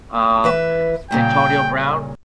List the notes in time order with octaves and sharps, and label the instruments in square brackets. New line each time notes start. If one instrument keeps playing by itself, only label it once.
[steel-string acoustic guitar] E3 B4 E5
[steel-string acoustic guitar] G2 A#2 C#3 [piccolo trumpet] G5